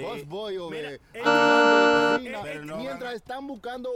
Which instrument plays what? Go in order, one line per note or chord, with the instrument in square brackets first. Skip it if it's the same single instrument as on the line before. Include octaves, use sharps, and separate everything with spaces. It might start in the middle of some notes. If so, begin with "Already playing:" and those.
[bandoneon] A#3 D4 A#4 E6 F#6